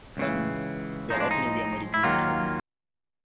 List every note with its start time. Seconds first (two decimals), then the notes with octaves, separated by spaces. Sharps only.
0.17 C#2 C#3 E3
1.10 A2 F3 G#3 D#4
1.20 D4
1.31 D#4
1.94 E4
2.03 D#2 D#3 F#3 A#3 F4